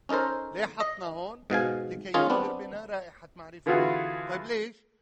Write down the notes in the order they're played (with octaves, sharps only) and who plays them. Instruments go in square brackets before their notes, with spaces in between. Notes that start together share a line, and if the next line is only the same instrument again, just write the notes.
[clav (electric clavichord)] C#4 D#4 A4 A#4 C5
D#5
G#2 B2 F5 G#5
D#3 C#4 F4 G#4
B3 C4 D4
[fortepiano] D3 E3 B3 F4 F#4 G#4